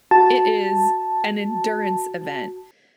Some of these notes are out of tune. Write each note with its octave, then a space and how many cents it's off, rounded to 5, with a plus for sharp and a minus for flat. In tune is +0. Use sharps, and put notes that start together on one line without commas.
F#4 +0 A5 +0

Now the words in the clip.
it is an endurance event.